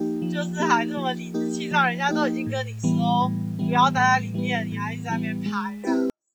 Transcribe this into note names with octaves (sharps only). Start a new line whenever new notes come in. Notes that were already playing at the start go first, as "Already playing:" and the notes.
Already playing: F3 A#3 D#4 G4
F3
A#3 D#4 G4
F3
A#3 D#4 G4
F3
A#3 D#4 G4
A2
E3 G3 B3
A2
E3 G3 B3
A2
E3 G3 B3
A2
E3 G3 B3
G#3
C4 E4 G4 B4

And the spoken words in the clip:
就是还这么理直气壮，人家都已经跟你说不要待在里面，你还一直在那边拍这样。